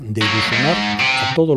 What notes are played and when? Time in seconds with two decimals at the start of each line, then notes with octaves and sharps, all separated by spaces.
0.22 F#3 A#3
0.53 G#2
1.00 C3